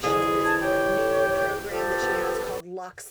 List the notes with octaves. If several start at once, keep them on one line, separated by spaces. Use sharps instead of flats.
F2 D3 E3 G#4
A5 G#6
G4 C#5
F3 G4 A4
B3